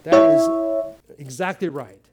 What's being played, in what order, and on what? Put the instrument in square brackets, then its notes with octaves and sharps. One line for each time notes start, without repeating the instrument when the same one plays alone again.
[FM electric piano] E4 C#5 E5